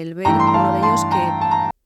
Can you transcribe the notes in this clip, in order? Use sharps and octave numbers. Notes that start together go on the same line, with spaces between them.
G2 E3 A3 D4 G5 A#5
C6
A#5
F5 A5
A5 C6
G5 A#5
A5
A#5